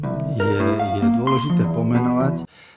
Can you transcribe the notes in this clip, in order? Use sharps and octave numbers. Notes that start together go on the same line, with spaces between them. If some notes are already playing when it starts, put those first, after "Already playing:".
C2
A#4
A2
F5
A#3
C6
F3
E2
B2
E2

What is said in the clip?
je, je dôležité pomenovať